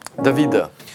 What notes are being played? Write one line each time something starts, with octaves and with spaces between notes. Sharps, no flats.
D#2 C#3 F#3 A#3 C#4 D#4